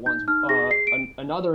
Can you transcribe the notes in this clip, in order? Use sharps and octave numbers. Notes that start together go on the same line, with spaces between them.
D#4 G6
D#4 F6
G#4 A#6
G#4 C7
D7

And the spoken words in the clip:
ones. Uh, an- another